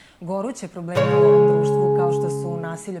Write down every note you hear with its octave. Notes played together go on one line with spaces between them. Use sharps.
C#3 G#3 C#5